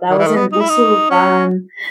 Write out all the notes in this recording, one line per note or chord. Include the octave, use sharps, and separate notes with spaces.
D#3
E3
D#3
B3
D#4
E4
D#4
C#4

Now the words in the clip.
That was in Usulután.